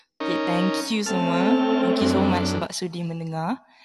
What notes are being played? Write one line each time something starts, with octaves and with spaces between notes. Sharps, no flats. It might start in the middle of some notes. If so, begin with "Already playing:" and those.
C#4 D#4 A#4
A3 C4 C#4 A5 F6
F#2 D4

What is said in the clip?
Okay, thank you semua. Thank you so much sebab sudi mendengar